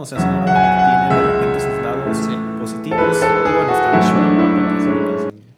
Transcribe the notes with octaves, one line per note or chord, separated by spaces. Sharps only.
E2 C#3 F#3 E5
F#5
G#5
F#5
F#5
C#2 C#3 G#3 E5
A2 E3 A3
A4
G#2 E3 G#3 B4
A4
G#4
F#4
G#2 F#3 A3 E4
D4
E4
D4
G#2 G#3 C#4